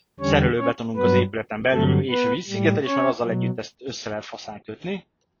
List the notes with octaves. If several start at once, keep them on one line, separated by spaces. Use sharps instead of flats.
E2 D3 G3 C#4 C#5
C#4 C#5
G2 F#3 B3 B4
G2 D3 F#3 A3 A4
B3 B4
A2 G3
C#4 C#5
B2 F#3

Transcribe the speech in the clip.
szerelőbetonunk az épületen belül, és a vízszigetelés, mert azzal együtt ezt össze lehet faszán kötni.